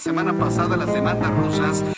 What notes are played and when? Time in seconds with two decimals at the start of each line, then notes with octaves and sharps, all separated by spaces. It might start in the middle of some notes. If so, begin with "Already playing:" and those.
0.06 E3
0.22 G3
0.39 A#1
0.55 A2
0.71 F3
0.88 G#3
1.04 A#1
1.21 G#2
1.37 D#3
1.53 G3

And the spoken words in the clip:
semana pasada a las demandas rusas